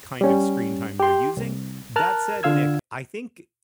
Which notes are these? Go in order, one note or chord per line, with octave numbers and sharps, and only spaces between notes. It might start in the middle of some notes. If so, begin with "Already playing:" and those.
G3 C#4
G4 C6
C2
A#4 A5 F6 F#6 A6
D3 F4 F5 E6 G#6